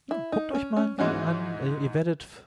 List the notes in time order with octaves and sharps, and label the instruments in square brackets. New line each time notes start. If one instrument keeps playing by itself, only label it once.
[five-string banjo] E4
D#4
C#4
C#4
[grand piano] G#2 E3 G#3 D#4 F#4 [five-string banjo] C#4